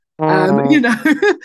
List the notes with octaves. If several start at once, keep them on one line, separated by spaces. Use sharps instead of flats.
D#3
C#3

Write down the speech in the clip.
Um, you know,